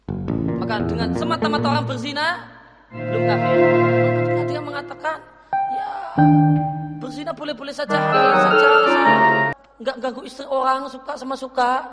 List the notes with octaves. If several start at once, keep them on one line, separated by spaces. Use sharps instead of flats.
F#1
A1
A#2
E2
F2
A#2
A3
A#2
A#2 D#3 F4 C5 E5 F5
G5
C#2 D#3 D4 G5
D#3 G3 D4
C4 G#4 G5 E6
D#2 F#3 D#4 C#5 F#5 D#6
A4 F6
C#4 D#4 F4 D5
C2 C#3 A3 A#5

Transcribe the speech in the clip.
Maka dengan semata-mata orang berzina belum kafir. Ketika dia mengatakan ya berzina boleh-boleh saja, halal saja, asal nggak ganggu istri orang, suka sama suka.